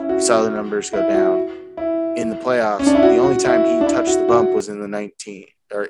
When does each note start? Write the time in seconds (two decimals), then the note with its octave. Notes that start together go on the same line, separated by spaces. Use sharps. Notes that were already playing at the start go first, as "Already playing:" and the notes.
Already playing: C#4 E4
0.09 F#4
0.93 E4
1.14 F#4
1.77 E4
2.79 C#4
2.87 D4
2.95 E4
3.03 F#4
3.23 F#4
3.45 E4
3.81 D4
3.86 E4
4.07 F#4
4.29 F#4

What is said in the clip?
you saw the numbers go down. In the playoffs, the only time he touched the bump was in the 19 or